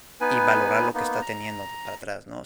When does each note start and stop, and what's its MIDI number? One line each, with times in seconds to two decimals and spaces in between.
0.21 0.89 59
0.21 0.89 63
0.21 0.89 71
0.21 0.89 80
0.94 1.21 58
0.94 1.21 59
0.94 1.21 63
1.22 1.95 82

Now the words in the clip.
y valorar lo que está teniendo para atrás, ¿no?